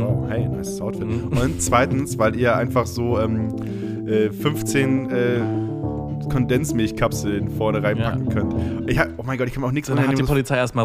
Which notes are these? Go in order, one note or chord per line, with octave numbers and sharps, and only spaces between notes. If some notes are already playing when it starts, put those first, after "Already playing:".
C2
B3
C2
G3
G3
G3
F3
F2
F2
F2
F2
F2
F3
F3
C3
F2
F2
C3
F2
F2
F2
F2
A2
C4
A2
G3
A2
A2
G3
G3
A2
A2
A2
C4
C4
G3
A2
A2
E4
D3
D2
D3
D2
D3
D2
D2
E4
A3
D3
D2
E4
D2
D2
D3
C3
F1
C3
F1
E2
F1
E2
E2